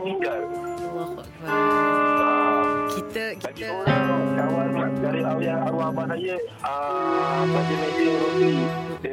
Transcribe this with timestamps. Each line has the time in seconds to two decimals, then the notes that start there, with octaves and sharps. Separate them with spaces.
0.20 F4
1.47 G#3 D4
3.87 C#3 G3 G#3 C4 C#4
6.86 E3 F#4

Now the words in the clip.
meninggal Allahu Akbar. ha, Kita kita orang kawan dari arwah, arwah abang saya uh, Saja Meja Rosli Dia